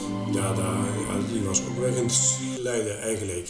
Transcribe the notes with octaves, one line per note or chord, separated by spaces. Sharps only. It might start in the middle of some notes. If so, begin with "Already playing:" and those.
Already playing: A2 G3 B3 D4 B5 C6
B5
C3 G3 C4
C6
C6
C6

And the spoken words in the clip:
daar, daar, ja, die was ook weg aan het glijden eigenlijk.